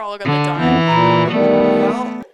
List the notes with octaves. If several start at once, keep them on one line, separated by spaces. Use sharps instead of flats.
D3
F2 E3 B3
A#2 E4 A#5
D#3 G3 A3 B3